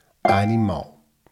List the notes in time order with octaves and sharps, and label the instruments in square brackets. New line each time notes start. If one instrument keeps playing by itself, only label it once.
[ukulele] F5 G5